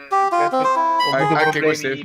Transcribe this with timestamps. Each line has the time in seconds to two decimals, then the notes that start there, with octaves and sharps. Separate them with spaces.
0.12 G4
0.32 F4
0.52 C4
0.64 C5
0.76 E4
0.99 B5
1.20 G#4
1.40 G5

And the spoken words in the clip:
per, per, ho avuto anche problemi queste...